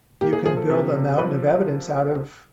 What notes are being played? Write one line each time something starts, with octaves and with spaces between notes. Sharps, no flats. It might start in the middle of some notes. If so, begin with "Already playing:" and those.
A#3 G4
G#4
F3 G#4
A4
C3
C3
F3 B4